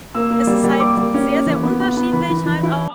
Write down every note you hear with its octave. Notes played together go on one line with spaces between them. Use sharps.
A#3 E6
A#3
G3
G3
A#3 D6
G3
C#4
A#3
E3
B3
B3
B3
E3 B5
E3
E3
E4